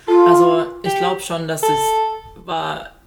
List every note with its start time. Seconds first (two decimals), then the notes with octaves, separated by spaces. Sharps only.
0.08 F4 A4
0.86 G4
1.63 A4